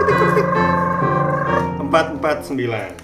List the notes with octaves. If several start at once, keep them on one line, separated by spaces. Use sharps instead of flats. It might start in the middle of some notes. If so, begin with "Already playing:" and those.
Already playing: F2
D3 F3 B4
F2 A4
D3 F3 G4
F2 A#4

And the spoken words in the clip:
perketik. Empat, empat, sembilan.